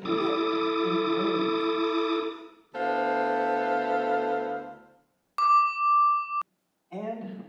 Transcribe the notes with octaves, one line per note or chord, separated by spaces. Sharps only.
E4 A4 D6 D#6
D2 B3 E4 A4 C5 F5
D6